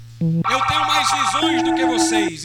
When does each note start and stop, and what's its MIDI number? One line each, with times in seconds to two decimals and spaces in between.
0.21 0.42 52
0.44 1.41 79
0.44 1.41 82
0.44 1.41 85
0.44 1.41 86
0.44 1.41 88
1.42 2.28 64
1.42 2.28 78
1.42 2.28 81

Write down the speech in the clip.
Eu tenho mais visões do que vocês.